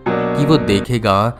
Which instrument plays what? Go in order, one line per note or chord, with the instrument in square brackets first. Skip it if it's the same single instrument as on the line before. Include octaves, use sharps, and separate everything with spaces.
[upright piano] B2 F#3 A#3 D4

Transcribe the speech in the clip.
कि वो देखेगा